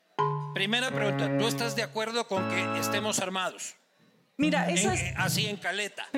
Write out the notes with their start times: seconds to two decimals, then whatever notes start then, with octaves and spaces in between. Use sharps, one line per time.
0.19 D3 B5 C6
0.91 C#3 C#4
2.37 A2 C#4 E6
4.42 F3 F#3
4.88 D1 G2 C3
5.17 B2 D3 D#3 F3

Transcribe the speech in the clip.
Primera pregunta, ¿tú estás de acuerdo con que estemos armados? Mira, eso es... Eh, así en caleta.